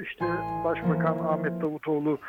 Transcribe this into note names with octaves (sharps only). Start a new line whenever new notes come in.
A1 G#5 C6
E3 F3 A#3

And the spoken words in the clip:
İşte Başbakan Ahmet Davutoğlu